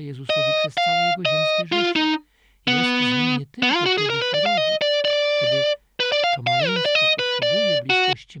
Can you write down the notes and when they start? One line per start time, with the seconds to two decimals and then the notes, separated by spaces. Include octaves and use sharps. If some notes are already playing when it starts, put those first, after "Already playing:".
0.30 D#5
0.78 F5
1.25 D#5
1.72 F4
1.96 D#4
2.68 B3
3.63 B3
3.74 F4
3.86 F#4
3.98 G#4
4.10 A#4
4.22 B4
4.34 D5
4.46 F5
4.57 D#5
4.82 D5
5.05 D5
6.00 B4
6.12 D5
6.24 F5
6.47 F5
6.67 A#4
6.76 B4
6.86 D5
6.95 D#5
7.19 B4
7.42 D5
7.90 F#4